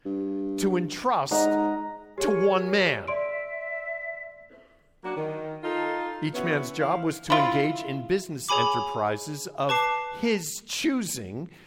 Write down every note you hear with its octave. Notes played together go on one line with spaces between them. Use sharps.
G2
G#2 D#5 F#5 A#5
G4 G#4 A#4 C#5 G#5
D5 E5 C6 D7
F#3 A#3 C#4 D4 F#4
D#3
D#4 F4 A4
B3 C#4 E4 F#4 B4 C#5
E3 E4 C5 F5
E4 F4
G#4 C#5 G#5 B5 D6
B4 A5 D6 C7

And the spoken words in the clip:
to entrust to one man. Each man's job was to engage in business enterprises of his choosing